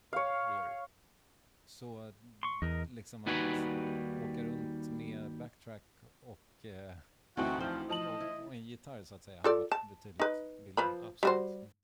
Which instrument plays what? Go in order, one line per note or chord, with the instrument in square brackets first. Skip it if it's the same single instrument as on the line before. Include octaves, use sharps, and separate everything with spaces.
[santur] C#5 F5
[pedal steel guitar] C6 C#6
[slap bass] E2 [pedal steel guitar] A#4 D#5
[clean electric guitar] D#2 G3 D#4 F#4 B4 G#5
[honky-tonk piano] D2 C4 G5 [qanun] E3 A3 D#4 [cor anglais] F#4
[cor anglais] F3 [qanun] C5
[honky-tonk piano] F3 A5 F#7 [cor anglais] D#5
[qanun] E4
[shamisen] F4 A4 D5
A5
D#4 B4
F3 B4 B5
G3 F#4 C5